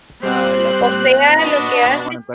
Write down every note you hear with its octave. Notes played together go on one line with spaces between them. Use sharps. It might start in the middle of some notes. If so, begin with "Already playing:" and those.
G3 C4 C5 F#6
D4 F#4 B4 D#5